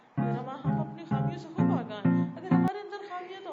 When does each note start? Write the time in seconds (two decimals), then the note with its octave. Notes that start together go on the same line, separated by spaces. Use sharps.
0.18 C#3 G#3 C#4 F4
0.64 D#2 C#3 G#3
1.11 D#2 C#3 G#3
1.58 A#2 F3 C4
2.05 A#2 F3 C4
2.51 A#2 F3 C4